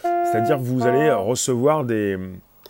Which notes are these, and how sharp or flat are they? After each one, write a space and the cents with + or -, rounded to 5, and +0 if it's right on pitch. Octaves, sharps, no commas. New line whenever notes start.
F4 -5
A#3 -20